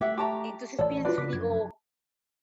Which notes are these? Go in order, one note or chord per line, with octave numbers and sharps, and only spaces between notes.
A3 G4 E5 F#5
G4 A5 A#5 C6 C#6
A1 E3 F3 A4 C#5 D5
D4 F4 F#4 B4 D5
C#3 D6 B6
F#2 F3 G#6